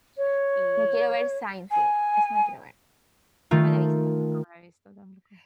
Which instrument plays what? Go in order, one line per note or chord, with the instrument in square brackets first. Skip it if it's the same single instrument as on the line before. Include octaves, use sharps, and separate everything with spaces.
[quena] C#5
G#5
[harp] D#3 A3 F4